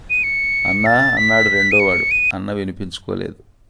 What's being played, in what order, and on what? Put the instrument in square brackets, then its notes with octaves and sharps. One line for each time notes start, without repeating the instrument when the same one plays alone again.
[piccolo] D#7
C#7
A6
B6
D#7
C#7
D#7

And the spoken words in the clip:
అన్నా అన్నాడు రెండోవాడు. అన్న వినిపించుకోలేదు.